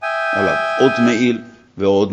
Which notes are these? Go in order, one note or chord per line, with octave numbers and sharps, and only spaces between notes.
E5 G5 G#5 D#6